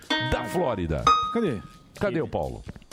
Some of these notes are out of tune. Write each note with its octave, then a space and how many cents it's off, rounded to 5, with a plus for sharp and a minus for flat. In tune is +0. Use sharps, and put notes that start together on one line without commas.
D#4 +0
D#6 +10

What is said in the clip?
da Flórida. Cadê? Cadê o Paulo?